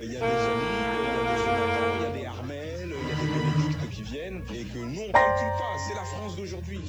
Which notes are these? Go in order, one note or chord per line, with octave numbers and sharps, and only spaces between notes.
A2 A#3
D3 D#3 B5
C5 D5 G5 A#5 C6 A#6